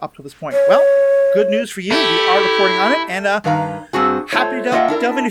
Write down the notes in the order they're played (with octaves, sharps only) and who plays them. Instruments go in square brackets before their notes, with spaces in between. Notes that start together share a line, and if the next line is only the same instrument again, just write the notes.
[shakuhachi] C#5
[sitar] A3 [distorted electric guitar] E4 [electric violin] G4
[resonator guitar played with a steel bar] G2 D#3 B4 F5 A#5
G2 C4 F#4 G#4
A3 F4 C5 C#5
A#3 F4 D#5 E5 F#5 G5
D4 E4 A#4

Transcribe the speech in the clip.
up to this point. Well, good news for you. We are recording on it, and uh, happy to del- delve into